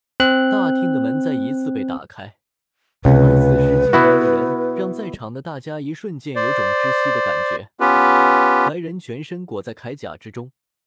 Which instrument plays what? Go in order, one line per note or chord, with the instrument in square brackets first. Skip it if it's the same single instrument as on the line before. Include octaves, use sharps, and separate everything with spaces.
[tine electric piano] C4 F#6
[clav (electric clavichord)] C#2 [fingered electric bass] C3 [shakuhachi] B4
[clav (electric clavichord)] B3 E4 F#4
[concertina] C5 D5
B3 C#4 F4 G4 B4